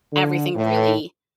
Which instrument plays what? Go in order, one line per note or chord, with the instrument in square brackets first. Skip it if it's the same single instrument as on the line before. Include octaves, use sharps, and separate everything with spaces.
[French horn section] D3
A2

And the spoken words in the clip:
everything really